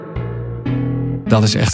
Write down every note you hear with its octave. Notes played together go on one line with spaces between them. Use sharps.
A#1
E1 B2 E3 C#4
G#3 A#3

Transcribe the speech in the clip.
Dat is echt